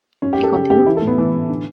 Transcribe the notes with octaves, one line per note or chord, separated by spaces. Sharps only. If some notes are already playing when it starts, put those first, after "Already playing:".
F#2 C#4
G4
F#2
A4
C#3 G4
F#2 G4
E3 E4
A4
A2
B3
A2 E3
A2
D3